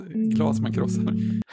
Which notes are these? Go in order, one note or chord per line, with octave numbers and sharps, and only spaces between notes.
A3
A2
A2
F#3
A3
A2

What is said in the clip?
här glas man krossar.